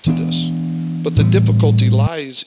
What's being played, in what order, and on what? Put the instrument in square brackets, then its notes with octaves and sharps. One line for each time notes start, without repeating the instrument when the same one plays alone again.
[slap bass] E3 B3 D4
A2 E3 G3 B3